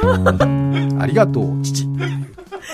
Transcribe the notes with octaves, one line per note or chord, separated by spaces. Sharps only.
F#2
C#3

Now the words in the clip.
うん、ありがとう父。